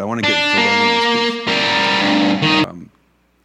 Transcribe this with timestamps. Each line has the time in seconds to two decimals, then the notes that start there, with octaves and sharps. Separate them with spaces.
0.23 D4
0.57 A#3
1.48 G3 A#4
2.01 D2 G2
2.42 D#3 D#4